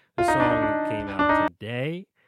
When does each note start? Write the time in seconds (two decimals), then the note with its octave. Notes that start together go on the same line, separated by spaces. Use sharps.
0.18 F4
0.28 D#4
0.40 D4
0.51 D#4
0.62 D4
1.19 D4
1.29 D#4